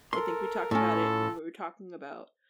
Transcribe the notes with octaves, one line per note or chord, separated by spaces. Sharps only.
A4 A#4 C6
A2 C#4 F4 A4